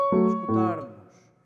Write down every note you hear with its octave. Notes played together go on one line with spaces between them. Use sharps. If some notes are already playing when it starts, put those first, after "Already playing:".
Already playing: C#5 C#6
F#3 A3
A2